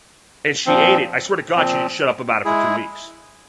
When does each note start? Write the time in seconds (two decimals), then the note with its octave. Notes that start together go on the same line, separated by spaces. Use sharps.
0.66 A#2 F3 C4
1.55 A#2 F3 C4
2.45 G#3 E4 G#4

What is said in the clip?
and she ate it. I swear to God, she didn't shut up about it for two weeks.